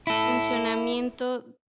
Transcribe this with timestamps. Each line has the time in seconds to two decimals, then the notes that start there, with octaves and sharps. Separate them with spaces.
0.07 E4 A4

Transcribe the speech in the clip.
funcionamiento